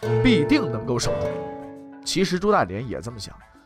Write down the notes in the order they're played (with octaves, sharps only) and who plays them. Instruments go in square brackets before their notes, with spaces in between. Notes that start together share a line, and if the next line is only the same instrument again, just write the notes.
[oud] A#2 A3
E2 G2 D3
C#4